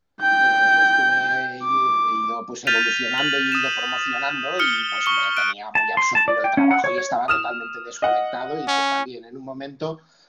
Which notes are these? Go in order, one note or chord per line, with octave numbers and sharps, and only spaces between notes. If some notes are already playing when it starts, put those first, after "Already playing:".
G5 G6
D6
F6 G6 A6 B6 D#7 F7
F#7
D#6 D#7 E7
D#6 F6 C#7 G7
C#6 G7
F#6 D7
A5
C6
A5
D5
G5
C#4
F#5
C#5
C#5
D#6 F6 E7
D#5 F#5
C#4